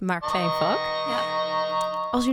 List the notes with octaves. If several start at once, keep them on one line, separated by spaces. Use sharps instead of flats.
D#5 A#5 C#6